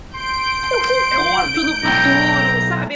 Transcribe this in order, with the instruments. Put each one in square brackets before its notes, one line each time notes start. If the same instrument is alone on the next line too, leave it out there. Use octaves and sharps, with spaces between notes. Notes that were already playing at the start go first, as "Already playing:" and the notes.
[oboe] C6 [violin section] G6 D7
[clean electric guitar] B1 E4 G5 [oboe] A#5